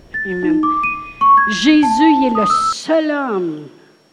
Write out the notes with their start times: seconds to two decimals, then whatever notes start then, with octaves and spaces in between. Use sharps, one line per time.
0.14 A6
0.43 D#4
0.63 D6
0.83 D#7
1.21 C#6
1.37 G#6
1.83 A5
2.35 D#6
2.50 E6